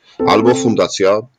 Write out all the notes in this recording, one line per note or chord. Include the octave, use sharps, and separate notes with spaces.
C4 A4
C4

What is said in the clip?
albo fundacja,